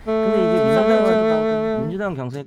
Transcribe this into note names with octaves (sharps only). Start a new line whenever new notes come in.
A3